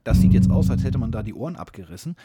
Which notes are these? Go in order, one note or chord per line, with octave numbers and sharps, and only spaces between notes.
G#1 F2 C3 F#3